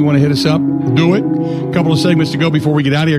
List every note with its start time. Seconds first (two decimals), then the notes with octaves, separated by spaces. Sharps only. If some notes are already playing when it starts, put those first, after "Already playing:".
Already playing: F#2
0.12 F#2
0.30 F#2
0.50 C#3
0.68 E3
0.87 F#4
1.06 B3
1.24 E3
1.44 C#3
1.62 F#4
1.80 E3
1.99 E3
2.18 G3
2.37 G3
2.56 E3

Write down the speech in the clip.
Want to hit us up? Do it couple of segments to go before we get out of here.